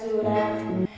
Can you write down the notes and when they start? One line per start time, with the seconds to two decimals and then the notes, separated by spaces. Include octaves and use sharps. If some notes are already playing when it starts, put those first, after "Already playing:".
0.22 A2
0.69 F#3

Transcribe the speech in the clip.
tőle.